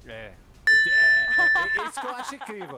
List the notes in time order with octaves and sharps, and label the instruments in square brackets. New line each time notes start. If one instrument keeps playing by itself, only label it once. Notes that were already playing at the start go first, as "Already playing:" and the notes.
[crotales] A6